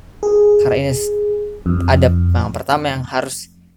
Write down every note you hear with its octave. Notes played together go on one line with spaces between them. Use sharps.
G#4
F2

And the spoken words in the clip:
karena ini ada yang pertama yang harus